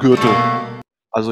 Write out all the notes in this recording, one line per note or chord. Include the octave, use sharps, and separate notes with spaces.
B2 G3 A3 A#3